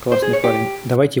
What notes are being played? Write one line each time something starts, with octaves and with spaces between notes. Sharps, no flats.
C5
G#4
C#5
G4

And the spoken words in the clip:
классный парень. Давайте